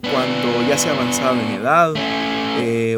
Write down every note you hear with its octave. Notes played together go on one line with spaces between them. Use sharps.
B3 D4
A3 C#4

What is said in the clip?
cuando ya se ha avanzado en edad, eh,